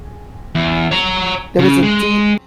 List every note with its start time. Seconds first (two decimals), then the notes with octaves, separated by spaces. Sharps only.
0.55 E2
0.91 C#5 A#5
1.59 C#3
1.83 G#3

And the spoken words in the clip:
There was a deep,